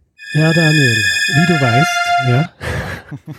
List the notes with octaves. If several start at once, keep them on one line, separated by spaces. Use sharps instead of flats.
G#6 A6 D#7
F5